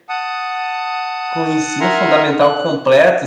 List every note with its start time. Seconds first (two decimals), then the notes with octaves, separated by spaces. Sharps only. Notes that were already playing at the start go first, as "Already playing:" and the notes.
0.09 F#5 A5 D#6
1.80 A#4 E5 F#5 G#5 A#5 C6
2.41 F#6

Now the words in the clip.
com ensino fundamental completo?